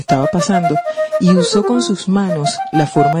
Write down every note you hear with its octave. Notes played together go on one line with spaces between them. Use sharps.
F5
D#5
D5
F5
F5
F5
D#5
D#5
D#5
D5
C5
A#4
A4
G4
F4
D#5
F5
G5
G5
F5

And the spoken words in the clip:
estaba pasando y usó con sus manos la forma